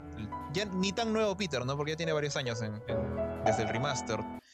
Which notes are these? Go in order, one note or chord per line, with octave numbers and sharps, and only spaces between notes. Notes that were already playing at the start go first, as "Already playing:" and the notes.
Already playing: E2 D3
B5
C#5
B4
E1 E2 B2 G#3 C#5
E5
F#5
A5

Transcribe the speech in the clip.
ya ni tan nuevo Peter, ¿no? Porque ya tiene varios años desde el remaster.